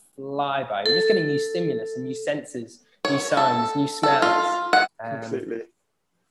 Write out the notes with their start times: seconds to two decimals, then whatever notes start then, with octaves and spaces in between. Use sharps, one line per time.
0.86 A4
3.05 C#5
3.37 A4
4.03 A4
4.22 F4
4.73 F#5